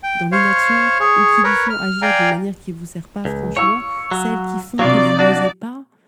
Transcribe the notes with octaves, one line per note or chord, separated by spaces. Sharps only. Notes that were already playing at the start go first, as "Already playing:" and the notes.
G5
C5 C#5 F5
G#4 C#5
A#4 B4 C#5
F6
D5 F5 G5 G#5 A#5
C#2
C#5 F5 C#6 E6
F#3
C3 F#3 D4 D#4 F4 D5 F5
D4 F#4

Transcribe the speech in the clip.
dans l'inaction ou qui vous font agir d'une manière qui ne vous sert pas franchement, celles qui font que vous n'osez pas